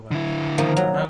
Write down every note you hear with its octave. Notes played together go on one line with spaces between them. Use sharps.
D3 E4
D#3 F3 A#3
F#3